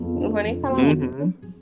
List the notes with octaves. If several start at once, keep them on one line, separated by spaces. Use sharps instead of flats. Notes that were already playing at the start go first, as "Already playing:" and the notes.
Already playing: F2 B3
D3
F2
F#3 B3